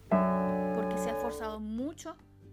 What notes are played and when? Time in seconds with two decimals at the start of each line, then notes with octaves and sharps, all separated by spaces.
0.11 F#2 D3 F#3 C#5 D5 E5 G5 G#5